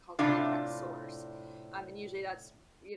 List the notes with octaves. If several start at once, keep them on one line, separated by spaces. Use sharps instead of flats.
A2 C3 D4 F4